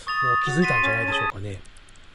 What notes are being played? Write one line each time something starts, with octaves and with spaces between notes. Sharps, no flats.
C#6 D#6 A6 F7
F#4
C6 A6 B6 D#7
C#4
G#4 A5 D#6